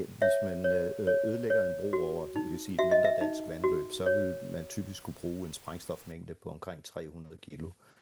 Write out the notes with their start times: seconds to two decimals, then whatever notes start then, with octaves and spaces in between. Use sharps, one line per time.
0.22 C#5 E5
0.64 C#5
1.07 C#5
1.50 C#5
1.93 F#4
2.36 D#4
2.79 F#4 E5
2.91 D#5
3.05 E5
3.21 D#4
3.64 F#4
4.06 C#5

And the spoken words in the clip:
Hvis man øh, ødelægger en bro over jeg kan sige, et mindre dansk vandløb, så vil man typisk kunne bruge en sprængstofmængde på omkring 300 kilo.